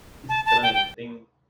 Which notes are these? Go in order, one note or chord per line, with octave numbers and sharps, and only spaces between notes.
A5
A5
G5
G5